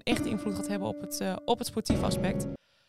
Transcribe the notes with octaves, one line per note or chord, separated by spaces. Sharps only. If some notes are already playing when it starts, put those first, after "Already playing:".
D4
D#1 C#2 F#3 C#4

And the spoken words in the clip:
echt invloed gaat hebben op het, uh, op het sportieve aspect.